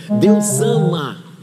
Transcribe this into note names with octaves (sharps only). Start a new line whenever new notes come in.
G#3
G#3
C3
C#3
D#3